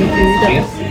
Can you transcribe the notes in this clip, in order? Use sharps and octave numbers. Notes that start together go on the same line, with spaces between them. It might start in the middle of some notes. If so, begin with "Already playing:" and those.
A#5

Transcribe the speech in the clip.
鱼的。